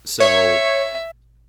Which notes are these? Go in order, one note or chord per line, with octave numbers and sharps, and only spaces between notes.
C#5 E5